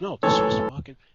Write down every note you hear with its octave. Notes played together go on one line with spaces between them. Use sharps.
F#2 E3 A3 A4 C#5